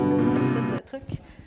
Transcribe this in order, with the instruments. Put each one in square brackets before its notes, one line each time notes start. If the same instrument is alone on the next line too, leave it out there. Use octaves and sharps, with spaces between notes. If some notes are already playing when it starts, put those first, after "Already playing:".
Already playing: [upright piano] G2 D3 F#3 B3 [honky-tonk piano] B2
[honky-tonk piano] B2
A#2
B2
C3